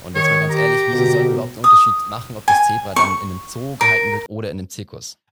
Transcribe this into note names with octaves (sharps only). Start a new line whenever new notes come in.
D#3 C#5
G4 A#5
B2 D3
D#6
G#5
C#6
A#4